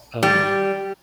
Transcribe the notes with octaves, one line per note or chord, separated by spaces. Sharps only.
G3